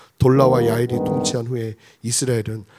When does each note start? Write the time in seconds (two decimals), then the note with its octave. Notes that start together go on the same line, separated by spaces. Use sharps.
0.35 D#2 D#3 G3 A#3
0.88 A1 G2 D#3 G#3 B3